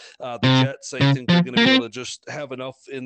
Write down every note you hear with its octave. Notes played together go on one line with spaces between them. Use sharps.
C3
C#3
F3
A#3
C4